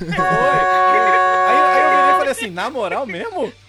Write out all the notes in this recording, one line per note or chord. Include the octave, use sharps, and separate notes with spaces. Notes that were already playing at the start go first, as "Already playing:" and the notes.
F#4 C#5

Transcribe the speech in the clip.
Foi, foi. Aí, aí eu virei e falei assim, na moral mesmo?